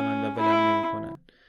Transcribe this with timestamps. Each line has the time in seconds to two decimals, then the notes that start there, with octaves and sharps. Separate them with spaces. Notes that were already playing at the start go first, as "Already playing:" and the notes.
Already playing: C#4
0.38 E4